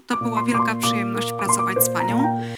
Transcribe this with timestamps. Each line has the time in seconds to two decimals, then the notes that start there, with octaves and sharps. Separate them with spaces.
0.13 D6
0.21 A#2
0.37 C6
0.52 A#2 D6
0.59 C6
0.83 A#2 D6
1.14 A#3
1.39 D6
1.46 A#2 C6
1.59 D6
1.76 A#2 C5
2.00 A#5
2.08 A#2
2.19 A#5
2.24 G5
2.39 A#3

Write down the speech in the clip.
To była wielka przyjemność pracować z Panią.